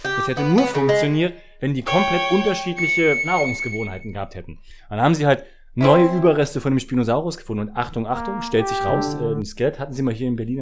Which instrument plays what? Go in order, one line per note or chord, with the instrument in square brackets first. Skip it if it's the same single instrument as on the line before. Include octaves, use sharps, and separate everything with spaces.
[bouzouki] G4
B3
B3
C#3
G#3
[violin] C#5 G5
C#7
[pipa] C4 C#4 E4
[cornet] A#3
G4
[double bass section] D3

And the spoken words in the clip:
Das hätte nur funktioniert, wenn die komplett unterschiedliche Nahrungsgewohnheiten gehabt hätten. Dann haben sie halt neue Überreste von dem Spinosaurus gefunden. Und Achtung, Achtung, stellt sich raus, äh, ein Skelett hatten sie mal hier in Berlin